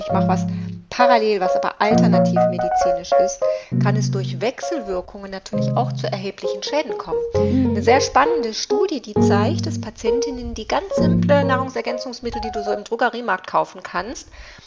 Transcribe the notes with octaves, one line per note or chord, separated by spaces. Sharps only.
D#5
G#2 F3 G#3 C#5 F5
C#5 F5
C#5 F5
F5
A#2 F3 A#3 D#5 F#5
C#5 F5
D#5 F#5
D#5 F#5
F#5
C#5 F5
C#5 F5
C5 D#5
C3 F#3 A#3
C#5 F5
C3 D#3 G#3 C5 D#5
G#4 C5
A#4
G#4
A#4
F#2 C#3 G#3 G#4 C5
A#4
A#4
G#4 C5
A#4
G#4
G#2 F#3 A#3 G#4
A#4
C#5
G#2 F3 A#3 G#4 C5
A#4 C#5
C5 D#5
G#5
F#5
F5
D#5 F#5